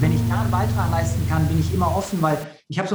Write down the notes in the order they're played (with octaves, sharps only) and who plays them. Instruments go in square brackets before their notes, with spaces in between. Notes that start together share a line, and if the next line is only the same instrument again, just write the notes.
[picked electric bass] F1 A2 A#3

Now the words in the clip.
wenn ich da einen Beitrag leisten kann, bin ich immer offen, weil ich habe so